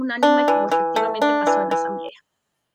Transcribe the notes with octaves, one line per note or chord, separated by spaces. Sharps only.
D4
E3
E3
A3
D4
E3
E3